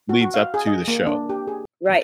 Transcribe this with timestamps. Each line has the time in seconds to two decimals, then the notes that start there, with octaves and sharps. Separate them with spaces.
0.09 F#4
0.21 F#4
0.34 F5
0.54 G#4
0.67 D#5
0.88 A#3
1.07 D4
1.29 G4
1.47 G#4